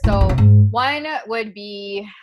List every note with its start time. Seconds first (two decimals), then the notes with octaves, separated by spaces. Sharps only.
0.04 A2
0.12 G2
0.21 E2
0.29 C3
0.38 G#2